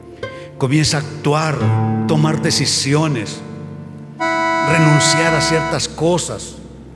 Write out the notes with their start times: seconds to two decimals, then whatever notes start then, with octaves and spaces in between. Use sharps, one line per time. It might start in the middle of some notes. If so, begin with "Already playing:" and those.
0.23 C5
1.61 A2
4.20 E4 F#5 B5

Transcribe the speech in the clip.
Comienza a actuar, tomar decisiones, renunciar a ciertas cosas